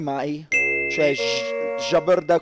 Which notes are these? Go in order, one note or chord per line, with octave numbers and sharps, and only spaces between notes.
C#2 C7 E7
A#3 A#4 C#5